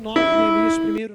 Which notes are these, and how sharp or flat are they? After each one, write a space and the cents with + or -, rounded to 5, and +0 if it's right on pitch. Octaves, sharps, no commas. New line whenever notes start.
E4 -15